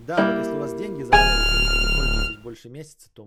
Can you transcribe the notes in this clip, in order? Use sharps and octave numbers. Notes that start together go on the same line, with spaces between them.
G3 A#3 E4
D1 G#5 F6